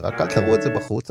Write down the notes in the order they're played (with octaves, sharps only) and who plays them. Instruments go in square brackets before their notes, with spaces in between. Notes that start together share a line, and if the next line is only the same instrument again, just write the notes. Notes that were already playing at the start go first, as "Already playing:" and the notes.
[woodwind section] A#2 G#3 [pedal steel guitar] A#3 F#4 G4
[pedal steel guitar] D#3 A4 G6 [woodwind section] D4 C#5 E5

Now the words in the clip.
רק אל תראו את זה בחוץ,